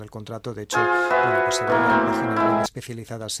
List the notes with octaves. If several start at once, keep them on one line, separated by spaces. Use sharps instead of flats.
F4 G#4 C5
F#4 B4 E5
B2 E3 A#3
A2 C4
G#3 E4